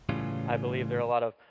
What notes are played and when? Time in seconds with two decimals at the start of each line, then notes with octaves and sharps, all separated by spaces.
0.09 A2 C#3 E3 G3 C#4 F4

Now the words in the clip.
I believe there are a lot of